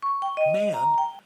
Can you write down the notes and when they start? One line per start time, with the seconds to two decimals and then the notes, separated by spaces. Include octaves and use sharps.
0.03 C#6
0.22 G5
0.37 D#5
0.74 A#5
0.98 G5